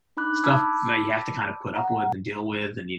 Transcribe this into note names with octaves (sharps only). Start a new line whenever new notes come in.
D4 D#4 B5 D6 F#6
A5 B5 D6 E6 F6 G#6
F#5 A#5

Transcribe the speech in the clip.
stuff that you have to kind of put up with and deal with, and you